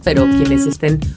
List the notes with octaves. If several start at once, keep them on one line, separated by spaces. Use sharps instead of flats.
C#4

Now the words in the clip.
pero quienes estén